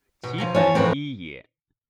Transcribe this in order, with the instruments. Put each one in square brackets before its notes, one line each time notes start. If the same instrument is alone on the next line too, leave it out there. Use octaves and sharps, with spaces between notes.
[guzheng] B2
F3 G#5 A#5
[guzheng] E3 A5 A#5 [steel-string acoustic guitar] C#5
[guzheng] F2 A2 F#4 [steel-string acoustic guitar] C4 A#4 B4